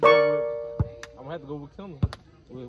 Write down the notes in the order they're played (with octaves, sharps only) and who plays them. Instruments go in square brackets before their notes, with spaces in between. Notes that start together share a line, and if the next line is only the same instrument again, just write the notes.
[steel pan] A#4 D5 C#6